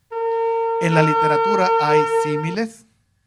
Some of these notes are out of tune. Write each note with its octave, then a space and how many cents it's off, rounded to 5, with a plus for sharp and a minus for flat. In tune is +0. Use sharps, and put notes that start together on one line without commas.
A#4 -35
A#4 -40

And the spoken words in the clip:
En la literatura hay símiles,